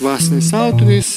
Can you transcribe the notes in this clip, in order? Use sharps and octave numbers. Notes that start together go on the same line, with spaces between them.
E3
D5
A#2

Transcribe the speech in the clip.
vasiniais autoriais,